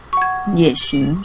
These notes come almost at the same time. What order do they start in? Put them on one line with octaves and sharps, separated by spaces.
C#6 F#5 G#6